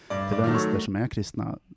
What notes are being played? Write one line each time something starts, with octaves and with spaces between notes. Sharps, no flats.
G2 D5 D6
D5 D6
D#3 F#3 A3
C#5 C#6